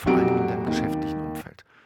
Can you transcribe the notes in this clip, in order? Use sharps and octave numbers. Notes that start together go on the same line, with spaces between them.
E1 F2 F#3 F#4 G4 D7
D#2